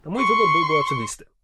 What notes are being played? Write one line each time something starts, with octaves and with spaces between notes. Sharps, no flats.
C6 C#6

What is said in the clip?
to mój wybór byłby oczywisty.